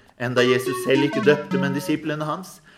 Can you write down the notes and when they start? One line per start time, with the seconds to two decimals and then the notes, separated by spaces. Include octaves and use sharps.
0.38 G4
0.66 F#4
0.95 D#4
1.13 A3
1.23 G3
1.51 F#3